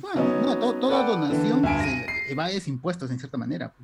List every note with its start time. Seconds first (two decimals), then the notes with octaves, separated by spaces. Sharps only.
0.16 F#3 B3 C#4 D#4
0.88 A4 B4 D5 F#5 G5
1.30 D3 E3
1.63 D2 G2 G#5 D7
1.80 A#6 D#7
2.08 C7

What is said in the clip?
Bueno, no, to- toda donación se evade impuestos en cierta manera.